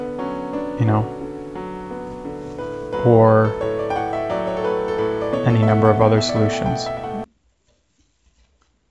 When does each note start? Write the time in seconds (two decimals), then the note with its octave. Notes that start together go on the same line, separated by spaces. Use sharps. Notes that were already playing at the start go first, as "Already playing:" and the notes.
Already playing: D3 B3
0.18 F#3 C#4
0.53 B3 D4
0.87 D3 F#4
1.21 D3
1.55 F#3
1.91 B3
2.25 D3
2.59 A2 B4
2.93 F#3 B4
3.27 A3 B4
3.44 A4
3.61 A2 C#5
3.79 D5
3.90 G5
3.96 A2 F#5
4.13 E5
4.30 F#3 D5
4.47 C#5
4.57 A4
4.64 A3 B4
4.88 A4
4.98 A2 B4
5.21 D5
5.33 B2 C#5
5.50 A4
5.63 E5
5.67 A3 F#5
5.85 F#5
6.01 B2 G5
6.18 E5
6.29 D5
6.36 A3 E5
6.53 G5
6.66 G5
6.70 B2 F#5
6.86 E5
6.97 E5
7.04 A3 F#5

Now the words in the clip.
you know, or any number of other solutions.